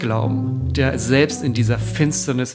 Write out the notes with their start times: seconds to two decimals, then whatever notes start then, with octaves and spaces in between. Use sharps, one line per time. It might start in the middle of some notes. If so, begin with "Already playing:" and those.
Already playing: F#3
0.09 A2
0.26 C4
0.43 C3
0.61 E2
0.78 E3
0.95 F#3
1.12 F#2
1.30 B3
1.47 A2
1.64 A1
1.81 F#3
1.99 F#3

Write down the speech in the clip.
glauben, der selbst in dieser Finsternis,